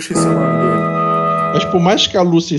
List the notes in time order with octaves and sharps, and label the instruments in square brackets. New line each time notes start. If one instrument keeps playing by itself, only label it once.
[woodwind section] E2 E5 D#6 [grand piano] E3 G#3 A#3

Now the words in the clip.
esqueci o nome dele. Mas por mais que a Lucy